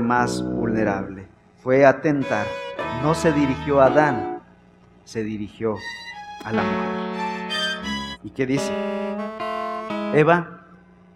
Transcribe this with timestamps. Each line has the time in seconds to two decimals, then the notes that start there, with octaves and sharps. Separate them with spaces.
0.17 B1
2.21 B4 C#5
2.79 D#2 D#4 E4 A4 B4 D5
3.85 D4 E4 F4 G#4 F#5
5.78 A#5 B6
6.13 G#5
6.54 F#3 A3
7.13 A5 D6
7.48 D#5 G6 A6
7.82 C#2 B5 G#6
8.57 G3 G#3
9.18 A3
9.40 A3 F4
9.90 G#3 E4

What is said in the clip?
más vulnerable. Fue a tentar. No se dirigió a Adán, se dirigió a la mujer. ¿Y qué dice? Eva,